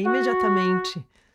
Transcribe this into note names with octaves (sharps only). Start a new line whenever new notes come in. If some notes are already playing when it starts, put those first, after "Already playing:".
F#4